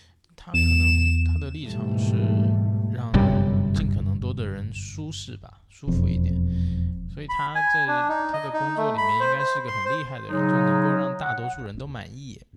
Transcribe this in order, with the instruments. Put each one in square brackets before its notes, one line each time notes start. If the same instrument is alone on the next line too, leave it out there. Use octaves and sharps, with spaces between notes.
[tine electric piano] E2 [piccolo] E7
[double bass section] D#2 G#2 B2 E3 G3 A3
[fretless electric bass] G1 F#2 C3 G3
E1 F2
[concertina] B5
G#5
D4
D#4
D#5
D#4
A3
B5
C5
C5
C6
C5
[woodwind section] C#3 F#3 G#3 D#4
F#5